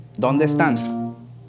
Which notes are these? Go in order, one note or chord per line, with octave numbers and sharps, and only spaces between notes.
D3 D4
A#2 A#3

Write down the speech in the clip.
¿dónde están?